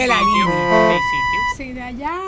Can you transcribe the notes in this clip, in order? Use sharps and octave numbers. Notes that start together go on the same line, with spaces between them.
D6
C#6
C6
F3 B5
A3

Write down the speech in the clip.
la línea. De sitio. Sí, de allá,